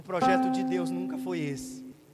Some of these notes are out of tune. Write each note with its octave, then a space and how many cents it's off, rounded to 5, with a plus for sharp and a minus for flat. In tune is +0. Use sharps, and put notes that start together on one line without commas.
C4 -15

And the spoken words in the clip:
projeto de Deus nunca foi esse.